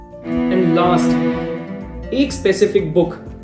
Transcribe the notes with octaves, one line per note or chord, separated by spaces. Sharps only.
E3 B3